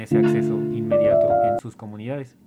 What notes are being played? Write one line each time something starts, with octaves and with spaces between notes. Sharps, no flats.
D3 A3 F4
D5
D5
E5
F5